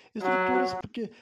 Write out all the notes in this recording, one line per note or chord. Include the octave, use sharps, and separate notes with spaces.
F#3